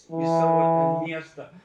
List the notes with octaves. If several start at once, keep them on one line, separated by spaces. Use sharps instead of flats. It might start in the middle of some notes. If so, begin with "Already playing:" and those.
E3